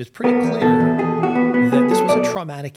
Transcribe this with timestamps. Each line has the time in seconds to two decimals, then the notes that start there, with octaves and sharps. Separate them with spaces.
0.24 B3 A#4
0.43 E2
0.61 B2 A4
0.80 E2
0.98 B2 G#4
1.18 E2
1.23 F#4
1.35 B3
1.54 B3
1.72 B3 G#4
1.91 F#3 A4
2.09 B2 D5